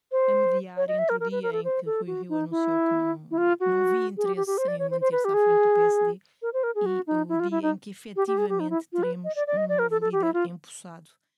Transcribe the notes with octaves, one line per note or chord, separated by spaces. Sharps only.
C5
C#5
D#5
E5
A#4
A#4
B4
A#4
A4
C5
A4
F#4
D#4
E4
E4
F4
F#4
G#4
G4
G4
G4
C5
D5
C#5
C5
C5
B4
G4
G#4
A#4
C5
A#4
G#4
F#4
D#4
E4
F4
E4
D#4
G4
G4
G#4
G4
D#4
E4
F4
B4
D#5
D5
D5
D#5
D5
A#4
A4
A4
G4
E4
F4